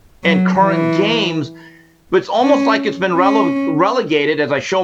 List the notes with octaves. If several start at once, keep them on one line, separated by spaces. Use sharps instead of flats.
F#3
E3
C#4
C#4